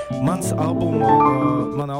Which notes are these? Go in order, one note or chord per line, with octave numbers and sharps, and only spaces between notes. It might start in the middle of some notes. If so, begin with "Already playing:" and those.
Already playing: D5
C3
F#3
A2
C4
A2
A3
G5
D3 A5
D6
D4 C6
D3 D6
A3